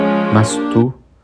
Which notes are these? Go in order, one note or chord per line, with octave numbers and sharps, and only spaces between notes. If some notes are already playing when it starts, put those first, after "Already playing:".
Already playing: F3 G#3 C#4
A#3 D4 G4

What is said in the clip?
mas tu,